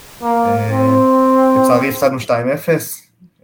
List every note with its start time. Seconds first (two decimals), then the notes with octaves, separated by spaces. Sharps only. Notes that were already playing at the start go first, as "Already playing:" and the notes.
0.22 A#3
0.71 C4